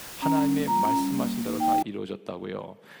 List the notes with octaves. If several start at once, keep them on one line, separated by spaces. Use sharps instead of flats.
C#4 A#5
G3
A#3
F4 A#5
C#4
G3
A#3
A#3
D#4
D#4 G5